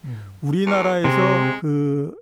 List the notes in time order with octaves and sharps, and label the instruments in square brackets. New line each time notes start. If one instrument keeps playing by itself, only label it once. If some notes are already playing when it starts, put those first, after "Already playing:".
[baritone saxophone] E2
[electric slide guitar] C3 [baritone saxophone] G#3